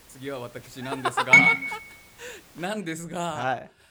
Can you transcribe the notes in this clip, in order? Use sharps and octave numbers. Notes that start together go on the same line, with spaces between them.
C#7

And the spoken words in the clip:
次は私なんですがなんですが、はい。